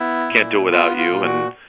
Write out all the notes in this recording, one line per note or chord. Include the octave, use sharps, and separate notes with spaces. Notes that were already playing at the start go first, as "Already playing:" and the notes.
Already playing: B3 E4
A#2
B3 F4
F4
A#2
F#4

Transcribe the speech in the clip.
Can't do it without you." And